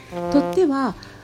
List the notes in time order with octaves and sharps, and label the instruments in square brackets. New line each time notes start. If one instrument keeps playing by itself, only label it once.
[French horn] F3